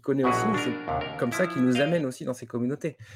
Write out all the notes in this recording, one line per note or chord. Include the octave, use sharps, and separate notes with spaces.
A#1 B2 F#3 E4 F#4 G#4
D4 A#4
D#2 C3
A#4
F3 E4
A#4 D#5 F5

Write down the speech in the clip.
connaît aussi. Comme ça qui nous amène aussi dans ces communautés.